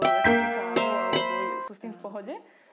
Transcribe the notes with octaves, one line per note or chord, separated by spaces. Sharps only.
E5 G5
A#3 G6 B6
C5 E5 A#5
C5 B5